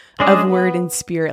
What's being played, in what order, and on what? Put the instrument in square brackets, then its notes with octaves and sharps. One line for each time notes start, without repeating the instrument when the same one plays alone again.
[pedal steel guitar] G#3 D4 G#4 D5 [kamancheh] C#4
[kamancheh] B3